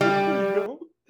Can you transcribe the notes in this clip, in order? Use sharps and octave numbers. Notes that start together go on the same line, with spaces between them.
G3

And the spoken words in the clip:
pro Igão,